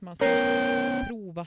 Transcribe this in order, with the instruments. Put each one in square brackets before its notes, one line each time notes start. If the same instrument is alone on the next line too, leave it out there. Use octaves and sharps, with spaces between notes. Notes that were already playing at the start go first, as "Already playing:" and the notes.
[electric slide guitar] B3 C#4 [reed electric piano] A#4 [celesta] C#5 A#6 C7 [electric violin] G5